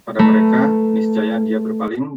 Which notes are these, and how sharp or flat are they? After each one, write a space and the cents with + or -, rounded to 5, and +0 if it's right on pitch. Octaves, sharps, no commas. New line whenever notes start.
A3 +0 B4 +0 A#5 +0